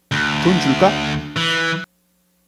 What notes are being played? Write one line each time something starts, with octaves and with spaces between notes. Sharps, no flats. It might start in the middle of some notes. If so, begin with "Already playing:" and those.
D2
E3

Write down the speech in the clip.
돈 줄까?